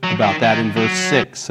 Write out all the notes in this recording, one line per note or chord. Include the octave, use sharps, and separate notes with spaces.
F#3
E3
D#3
E3
D#3
F#3